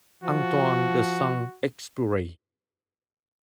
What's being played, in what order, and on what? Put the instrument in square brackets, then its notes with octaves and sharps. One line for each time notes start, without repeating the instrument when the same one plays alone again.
[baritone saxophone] F3 [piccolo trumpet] F#4